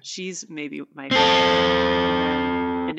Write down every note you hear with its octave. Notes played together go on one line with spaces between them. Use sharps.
C4 A4